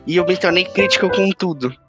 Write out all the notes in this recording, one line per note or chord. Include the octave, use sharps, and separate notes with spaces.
D5
C#5
C5
B4